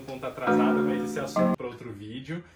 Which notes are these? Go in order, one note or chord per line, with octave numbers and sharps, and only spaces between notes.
E3 A3 D4 F#4 B4
F#3 A#3 D#4 G4 C5